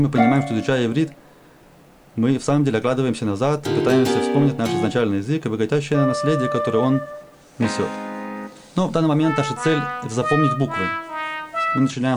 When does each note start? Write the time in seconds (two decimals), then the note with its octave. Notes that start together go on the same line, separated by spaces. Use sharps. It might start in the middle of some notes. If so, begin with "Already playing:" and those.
0.15 C#4 D5 F5 F#5
3.65 D3 D#3 D#4 F4 G4
3.88 C4 F#4 G4
4.05 B3 C#4 G4 A#4 D5 E5
4.65 C#3 F3 C#5 F#5
5.92 D5
7.62 G#3 B3 C4 D#4 F4
9.21 A4
9.57 B3
10.21 D#5
10.68 E4
11.09 D#4
11.53 E5